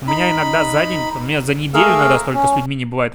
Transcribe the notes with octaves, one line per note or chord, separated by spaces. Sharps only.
D#4 B5
A3 G#4 A#4 F5 E6
C#4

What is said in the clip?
У меня иногда за день, у меня за неделю иногда столько с людьми не бывает